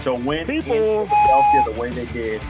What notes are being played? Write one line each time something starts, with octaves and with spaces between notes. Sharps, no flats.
G#5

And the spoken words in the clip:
to win People- in Philadelphia the way they did.